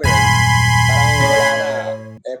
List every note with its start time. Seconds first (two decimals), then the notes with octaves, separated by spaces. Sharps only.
0.04 D#1 F#2 G#5 B5 C6
1.20 A2 C#5